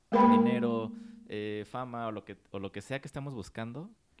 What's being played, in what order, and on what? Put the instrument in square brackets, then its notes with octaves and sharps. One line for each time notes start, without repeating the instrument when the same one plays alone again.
[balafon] G#3 A#3 A#4 B4 G5 B5